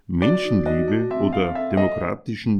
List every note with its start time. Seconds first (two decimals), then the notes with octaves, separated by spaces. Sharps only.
0.22 F#4 D5
0.44 D#4
0.66 F#4 D#5
0.88 A3
1.11 C4 E5
1.32 C4 F5
1.55 A4 E5
1.77 A4 D#5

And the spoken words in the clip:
Menschenliebe oder demokratischen